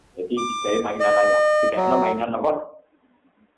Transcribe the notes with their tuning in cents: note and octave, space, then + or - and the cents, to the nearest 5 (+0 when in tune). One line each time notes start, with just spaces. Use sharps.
D6 +20
D#5 -40
F#3 +10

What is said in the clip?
Jadi kayak mainan aja, kayak no mainan apa?